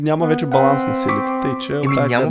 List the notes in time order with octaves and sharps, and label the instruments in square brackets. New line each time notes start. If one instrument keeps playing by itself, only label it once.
[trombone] B3
[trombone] C4 [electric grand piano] B4 F5 F#5
[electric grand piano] C#6 D6 B6
C#6 E6 C7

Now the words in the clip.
няма вече баланс на силите. Тъй, че Еми няма